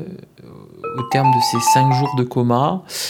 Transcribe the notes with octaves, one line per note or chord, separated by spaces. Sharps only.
A#4
C6
G5
A5
G#5
D6
A5
F#5
B5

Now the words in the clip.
au terme de ces cinq jours de coma,